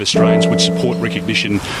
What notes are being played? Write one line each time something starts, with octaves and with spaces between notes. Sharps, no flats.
F3 G3 C#4 A4 A#4 E5